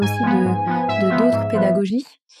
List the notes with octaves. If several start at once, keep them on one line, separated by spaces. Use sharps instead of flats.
G#2 G#5
F3 B3
G#2
F3 B3
G#2 E5
F3 B3
G#2
F3 B3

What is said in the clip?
aussi de d'autres pédagogies